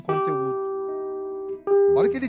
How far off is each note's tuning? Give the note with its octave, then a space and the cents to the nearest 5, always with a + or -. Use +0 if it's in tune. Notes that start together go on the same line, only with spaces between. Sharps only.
G4 -15
G4 +30